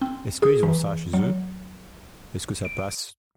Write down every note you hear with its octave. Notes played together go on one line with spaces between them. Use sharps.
C4
G#4
E3
F#3
D7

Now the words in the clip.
Est-ce qu'ils ont ça chez eux? Est-ce que ça passe